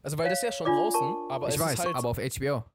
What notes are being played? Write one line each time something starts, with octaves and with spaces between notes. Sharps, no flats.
C#5 F5
D4 F4 D5 D6
A#4 A5 C#6
C#6